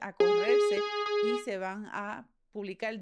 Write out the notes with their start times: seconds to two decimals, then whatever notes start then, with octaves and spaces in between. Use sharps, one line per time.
0.20 G#4
0.48 G#4
0.77 G#4
1.06 G#4